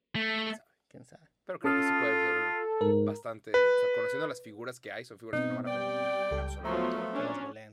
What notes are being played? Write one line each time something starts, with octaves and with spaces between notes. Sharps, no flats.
A3
C#4 F4 A4 D#6 F6
G#2 A#4
B4
B2 B3 C4 D#4
G3 D5 G5
C#2 A4
F3 F#3 A3 B3 A#5 C6 C#6
C#4 D4